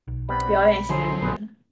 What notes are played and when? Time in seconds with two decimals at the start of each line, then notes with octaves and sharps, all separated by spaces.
0.08 B1
0.29 G3 B3 C4 B5
0.89 D3 F3 F#3 D#4 G#4 C6
1.22 A#1 G3 B3 G#4 B4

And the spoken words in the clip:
表演型人格